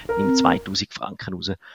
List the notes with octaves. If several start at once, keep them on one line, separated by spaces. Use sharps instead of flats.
A#4
C4